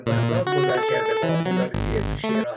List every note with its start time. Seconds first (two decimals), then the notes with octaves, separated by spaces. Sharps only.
0.06 A#2
0.47 F#4
0.77 A4
1.23 E3
1.45 F#3
1.74 G#1
2.24 A3